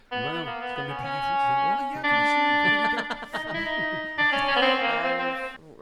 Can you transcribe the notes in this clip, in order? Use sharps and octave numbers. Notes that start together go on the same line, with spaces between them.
B3
B3
A#3
B3
B3
C#4
C#4
D4
D#4
D#4
E4
D#4
D4
C#4
C#4
B3
C4
A#3
C4
C4
C4